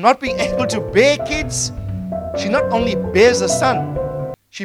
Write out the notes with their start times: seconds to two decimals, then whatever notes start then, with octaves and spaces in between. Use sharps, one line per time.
0.26 F#2 C5
0.39 D5
0.53 A2 C5
0.72 A4
0.88 B2
1.19 C3 E5
1.42 B2
1.65 G2
1.77 G2
1.88 F#2
2.12 E2 E5
2.34 F#2 D5
2.57 F#2 C5
2.80 F#2 B4
3.04 E2 A4
3.27 F#2 B4
3.49 B2 E5
3.73 D3 F#5
3.96 D3 C5
4.19 C3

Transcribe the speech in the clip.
not being able to bear kids, she not only bears a son, she